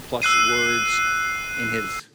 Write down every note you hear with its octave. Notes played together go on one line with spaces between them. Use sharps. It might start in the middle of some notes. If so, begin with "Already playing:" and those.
E6 F#6 C7 D#7